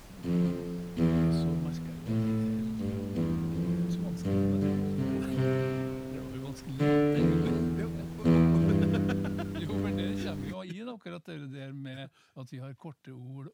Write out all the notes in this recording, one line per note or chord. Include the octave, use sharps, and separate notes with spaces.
F2
E2
A2
G2
E2
F2
G2
D3
C3
C3
D3
E2
E2
G2
G2